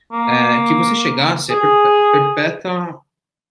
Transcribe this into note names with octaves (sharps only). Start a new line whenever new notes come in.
A#3
G#4